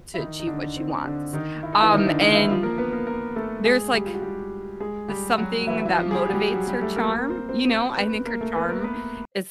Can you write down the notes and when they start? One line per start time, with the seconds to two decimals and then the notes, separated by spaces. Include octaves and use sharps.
0.14 E4
0.18 D#3 D#4
0.39 D#4
0.47 D3 D4
0.76 C4
1.05 D3 D4
1.33 D#3 D#4
1.63 E4
1.73 D#4
1.82 E3 E4
1.92 D#3 D#4
2.06 D3 D4
2.20 D#3 D#4
2.35 E3 E4
2.49 F3 F4
2.63 A#3 A#4
2.78 B3 B4
2.92 A#3 A#4
3.07 A#3 A#4
3.36 A3 A4
3.64 G#3 G#4
3.93 G3 G4
4.05 F4
4.14 F#4
4.22 G3 G4
4.80 G#3 G#4
5.08 G3 G4
5.38 F#3 F#4
5.67 E3 E4
5.86 E4
5.95 F3 F4
6.11 G#4
6.14 G3 G4
6.29 F#4
6.33 G3 G4
6.54 F#3 F#4
6.67 G3 G4
6.82 A3 A4
6.96 A#3 A#4
7.11 A#3 A#4
7.30 C4 C5
7.49 C4 C5
7.69 C4 C5
7.98 B3 B4
8.26 A#3 A#4
8.41 A3 A4
8.55 B3 B4
8.69 A#3 A#4
8.84 B3 B4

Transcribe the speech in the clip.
to achieve what she wants. Um and there's like something that motivates her charm. You know, I think her charm is